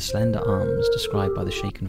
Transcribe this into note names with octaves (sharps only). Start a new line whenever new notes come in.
C5
A#4
C5
A#4
A#4
A4
G4
A4
F4
G4